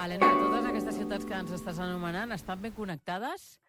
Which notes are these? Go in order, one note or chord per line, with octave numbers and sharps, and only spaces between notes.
A3 B3 D4 F#4 G4 C#5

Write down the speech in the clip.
Helena, totes aquestes ciutats que ens estàs anomenant estan ben connectades?